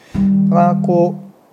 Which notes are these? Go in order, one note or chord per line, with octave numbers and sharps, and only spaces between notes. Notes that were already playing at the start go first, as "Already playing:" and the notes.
D#3 G3